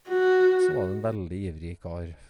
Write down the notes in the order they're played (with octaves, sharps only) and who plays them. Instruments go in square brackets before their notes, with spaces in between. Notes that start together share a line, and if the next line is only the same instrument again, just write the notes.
[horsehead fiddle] F#4